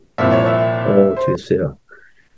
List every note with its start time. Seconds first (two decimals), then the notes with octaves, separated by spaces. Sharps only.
0.18 C2 A#2 F3 E5
0.32 C#5
0.46 E5
1.16 C5